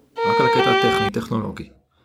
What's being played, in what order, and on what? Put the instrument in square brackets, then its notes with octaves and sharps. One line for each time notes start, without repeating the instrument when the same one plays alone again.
[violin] A#4
G4